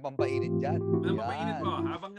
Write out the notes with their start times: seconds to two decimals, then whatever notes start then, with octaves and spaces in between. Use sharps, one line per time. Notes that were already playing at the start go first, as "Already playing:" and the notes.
0.19 G#2 F4 G4
0.43 E3 A3 C4
0.67 G#2 F#4
0.81 G4
0.91 E3 A3 C4 E4 F#4
1.15 G2
1.40 E3 A3 C#4
1.59 E4
1.64 G2 F4
1.79 E4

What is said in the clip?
pampainit dyan. Ano Ayan. pa mainit mo? Habang